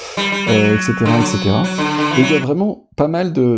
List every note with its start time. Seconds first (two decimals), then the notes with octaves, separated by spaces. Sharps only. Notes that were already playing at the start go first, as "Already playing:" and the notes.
0.17 G3
0.32 G3
0.47 F#3
1.05 D3
1.20 F#3
1.64 F#3
1.78 D3
1.98 D3
2.11 E3
2.23 F#3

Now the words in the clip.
etc., etc. Et il y a vraiment pas mal